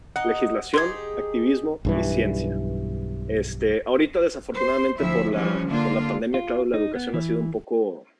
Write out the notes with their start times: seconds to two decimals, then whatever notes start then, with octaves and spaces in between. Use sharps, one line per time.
0.16 D#4 D#5 F#5
0.74 D#4 G4 G#4 C6 G#6
1.85 B1 G2 E3
4.54 C5
4.99 D2 F3 E4 E5
5.31 E3 F3 G3 C#4
5.68 D3 A#3 D4 F4
6.34 F4
6.74 D#4
6.95 B3
7.14 E3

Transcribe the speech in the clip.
legislación, activismo y ciencia. Este, ahorita, desafortunadamente, por la, por la pandemia, claro, la educación ha sido un poco,